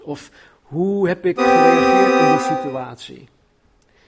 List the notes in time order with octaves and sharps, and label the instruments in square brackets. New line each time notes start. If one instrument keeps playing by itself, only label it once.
[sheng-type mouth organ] B3 C4 G4 D#6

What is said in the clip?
Of hoe heb ik gereageerd in die situatie?